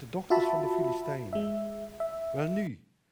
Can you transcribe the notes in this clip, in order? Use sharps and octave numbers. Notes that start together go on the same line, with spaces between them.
F4 F#4 E5 A5 B5
G#3 E5
E5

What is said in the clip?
de dochters van de Filistijnen. Wel nu,